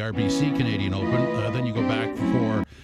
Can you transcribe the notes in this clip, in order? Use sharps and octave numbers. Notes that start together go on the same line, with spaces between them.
E3 B3 C#4
E3 A3 F4 B4 D#5
C4 D4 G4
F#3 A3 C4 C#4 E4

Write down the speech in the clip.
RBC Canadian Open. Uh, then you go back for